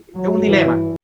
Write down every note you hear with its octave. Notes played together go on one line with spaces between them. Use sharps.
G2 F#3
E3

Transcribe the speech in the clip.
tengo un dilema.